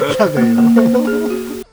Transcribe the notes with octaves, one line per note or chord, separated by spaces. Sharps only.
C5
A#3
A#3
C5
G#4
F#4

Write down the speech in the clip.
やだよ。